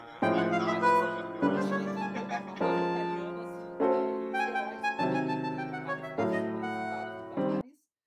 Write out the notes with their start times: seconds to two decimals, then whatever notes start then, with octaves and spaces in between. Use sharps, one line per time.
0.22 A2 F3 G#3 C#4 G5
0.37 F#5
0.52 F5
0.67 E5
0.82 B4
1.41 D3 G3 A#3 C#4 B4
1.56 C5
1.71 C#5
1.86 D5
1.96 A5
2.01 G#5
2.16 A5
2.31 G#5
2.60 F3 G#3 C#4 F4 A#4 A5
3.80 A3 C#4 F#4 A4 C5
4.34 G5
4.39 G#5
4.54 G5
4.83 G#5
4.99 C3 D#3 F#3 A5
5.14 G#5
5.28 A5
5.43 A5
5.58 G5
5.73 F#5
5.88 C#5
6.03 E5
6.18 A2 F#3 A3 F5
6.33 D#5
6.63 F#5
7.37 D#3 G3 C4